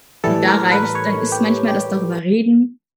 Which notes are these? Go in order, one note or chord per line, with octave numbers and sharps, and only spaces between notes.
A2 E3 G3 A4
A#4
B4
C#5
G4
G4